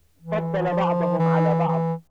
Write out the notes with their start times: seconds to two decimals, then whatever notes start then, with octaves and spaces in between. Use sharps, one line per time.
0.21 E3
0.70 F3
1.19 E3
1.68 E3